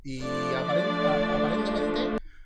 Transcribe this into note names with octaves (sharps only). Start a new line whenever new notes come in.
F3 A3 D4 D5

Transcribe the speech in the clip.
Y aparen- a- aparentemente